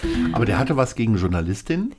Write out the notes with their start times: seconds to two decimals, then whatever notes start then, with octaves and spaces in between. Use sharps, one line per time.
0.03 E4
0.14 B3
0.25 E3
0.36 D#4
0.46 C4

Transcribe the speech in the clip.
Aber der hatte was gegen Journalistinnen?